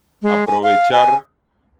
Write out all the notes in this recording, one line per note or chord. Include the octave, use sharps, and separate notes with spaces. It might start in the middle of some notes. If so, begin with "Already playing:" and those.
G#3
G#5
F5
G#5